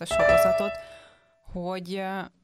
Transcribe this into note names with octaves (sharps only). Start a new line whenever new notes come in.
E5
D5
E5